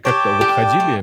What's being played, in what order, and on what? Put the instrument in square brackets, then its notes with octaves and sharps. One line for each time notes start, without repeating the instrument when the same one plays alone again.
[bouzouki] G4 A4 C#5 [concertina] G5 A5 D6
[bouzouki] D4 [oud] G4
[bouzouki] A3